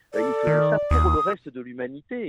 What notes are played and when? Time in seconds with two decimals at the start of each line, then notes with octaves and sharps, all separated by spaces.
0.14 A4 D5
0.47 D#3
0.91 D#2 D#6